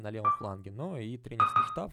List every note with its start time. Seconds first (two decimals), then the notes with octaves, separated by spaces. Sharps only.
0.25 D6
1.40 D#6
1.56 D#6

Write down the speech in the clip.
на левом фланге, но и тренерский штаб